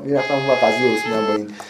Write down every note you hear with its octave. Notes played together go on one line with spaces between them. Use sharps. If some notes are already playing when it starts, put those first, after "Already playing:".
G#4
A4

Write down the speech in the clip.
می‌رفتم اون غذا درست میگم با این